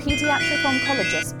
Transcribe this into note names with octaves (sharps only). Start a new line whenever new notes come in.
C7 D#7 G7
F#6
B6 D7 F7
F#6
B6 D7 F7
G#6
C7 E7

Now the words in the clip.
paediatric oncologist